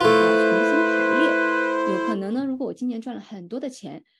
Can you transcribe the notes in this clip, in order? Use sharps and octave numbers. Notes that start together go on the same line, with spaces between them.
A3 E4 F4 B4 C5